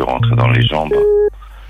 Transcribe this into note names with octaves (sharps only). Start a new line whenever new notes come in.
A#2
G#4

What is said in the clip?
rentrait dans les jambes.